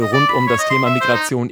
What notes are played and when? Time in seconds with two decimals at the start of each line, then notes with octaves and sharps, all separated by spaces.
0.02 D#5
0.13 D5
0.29 B5
0.47 C#5
0.59 D#5
0.70 C6
0.86 E5
1.01 C5
1.14 D#4